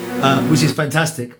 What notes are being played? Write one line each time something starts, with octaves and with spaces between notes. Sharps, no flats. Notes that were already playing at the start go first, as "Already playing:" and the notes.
Already playing: A#2 F#3 B3
C#4 F#4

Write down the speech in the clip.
uh, which is fantastic.